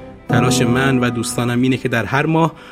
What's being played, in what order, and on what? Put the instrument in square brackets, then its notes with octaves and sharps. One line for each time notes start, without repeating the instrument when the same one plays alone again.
[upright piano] E2 C3 E3 B3